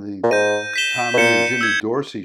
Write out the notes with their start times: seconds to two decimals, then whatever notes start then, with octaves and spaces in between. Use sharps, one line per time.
0.23 A#2
0.31 G#2 G6 A#6 D#7
0.74 G6 B6 E7 G7
1.14 B2
1.17 A#2 G6 C#7 E7
1.61 E6 G#6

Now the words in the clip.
the Tommy and Jimmy Dorsey